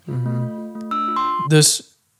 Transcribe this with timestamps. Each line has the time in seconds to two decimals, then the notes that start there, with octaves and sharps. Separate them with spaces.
0.09 F4
0.26 A3
0.42 F4
0.58 F4
0.75 A3
0.91 D4 E6
1.08 F4
1.16 C6
1.25 F4